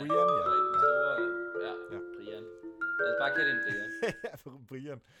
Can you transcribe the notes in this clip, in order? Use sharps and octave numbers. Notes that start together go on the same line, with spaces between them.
A4 D5 D6
D#6
F#4 E6
E6
A4 D5 F6
F4
A4 C5
F4
A4 C5
E4
F6
G#4 B4 D5 G6
F#6
E4 G#6